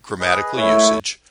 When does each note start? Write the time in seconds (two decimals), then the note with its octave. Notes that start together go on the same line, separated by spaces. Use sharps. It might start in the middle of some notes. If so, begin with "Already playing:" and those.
0.20 G#4 B4 D#5
0.56 A3 E4 C#5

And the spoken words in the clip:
Grammatical usage.